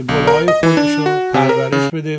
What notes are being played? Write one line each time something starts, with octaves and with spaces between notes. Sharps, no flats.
B1
A#4
D#5
E3
D4
F#4
C3
A#4
C#3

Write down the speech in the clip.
گلهای خودشو پرورش بده